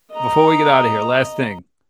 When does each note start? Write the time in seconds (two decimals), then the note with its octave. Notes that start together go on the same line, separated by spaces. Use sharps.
0.13 D#5 A#5